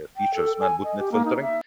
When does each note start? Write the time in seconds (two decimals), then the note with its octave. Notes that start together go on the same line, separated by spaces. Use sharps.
0.16 G5
0.35 A4
0.61 G#5
0.84 D#5
0.98 G4
1.12 A#3
1.25 D#4
1.41 E5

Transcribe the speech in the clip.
feature اسمها ال botnet filtering